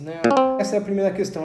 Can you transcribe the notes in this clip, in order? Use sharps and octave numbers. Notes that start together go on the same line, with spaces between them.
A#2
C#4
C4